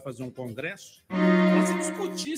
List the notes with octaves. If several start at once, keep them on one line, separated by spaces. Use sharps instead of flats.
F#3 D#4 F4